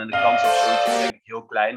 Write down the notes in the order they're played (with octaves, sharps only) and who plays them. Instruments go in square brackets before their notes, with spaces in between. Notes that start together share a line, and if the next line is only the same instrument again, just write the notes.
[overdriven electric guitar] D5 D#5 [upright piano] F5 G7
[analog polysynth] A4 C5
A#3 F#4 G4